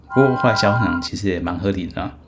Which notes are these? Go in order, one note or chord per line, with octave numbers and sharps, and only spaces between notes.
G5 B5 C6 F6